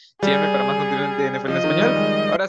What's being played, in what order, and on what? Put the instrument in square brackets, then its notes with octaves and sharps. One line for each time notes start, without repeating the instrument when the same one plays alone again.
[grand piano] G3 [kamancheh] G#4
[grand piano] F3 [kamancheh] D#5
[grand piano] D#3
G3
G#3